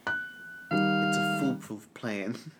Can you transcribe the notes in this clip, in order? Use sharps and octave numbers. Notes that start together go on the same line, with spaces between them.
F#6
D#3 G3 F5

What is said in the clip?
It's a foolproof plan.